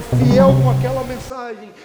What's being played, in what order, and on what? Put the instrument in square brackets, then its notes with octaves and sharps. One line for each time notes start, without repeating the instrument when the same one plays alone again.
[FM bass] B2
C#3
G3
F#3
C3